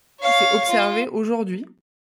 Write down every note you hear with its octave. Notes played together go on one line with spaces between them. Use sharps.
C#5 F5
F4